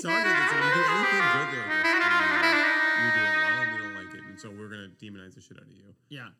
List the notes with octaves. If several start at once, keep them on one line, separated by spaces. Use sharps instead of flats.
E4
F#4
F4
F#4
A#4
B4
C5
G#4
G4
F4
D#4
E4
F#4
F4
F4
D#4
D4
F4
E4
D4
D#4